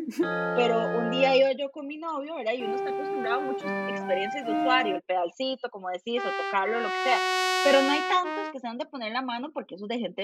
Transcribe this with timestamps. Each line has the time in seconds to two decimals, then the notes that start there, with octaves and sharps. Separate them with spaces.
0.23 F3 C#4 A4 D#5
2.62 G4
3.63 G3 D5
4.04 G5
4.46 D#4 F5
6.18 G4
6.63 F#4
8.24 D#4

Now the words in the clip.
Pero un día iba yo con mi novio, ¿verdad? Y uno está acostumbrado a muchas experiencias de usuario, el pedalcito, como decís, o tocarlo, lo que sea. Pero no hay tantos que sean de poner la mano porque eso es de gente